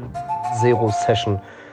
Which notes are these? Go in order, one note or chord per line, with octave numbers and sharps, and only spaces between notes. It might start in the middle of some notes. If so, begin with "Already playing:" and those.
F5
A5
F#5
A5
F#5
F5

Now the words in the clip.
Zero Session,